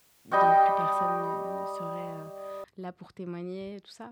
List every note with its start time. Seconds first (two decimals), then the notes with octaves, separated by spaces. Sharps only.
0.32 G3 D#5 G5 C#6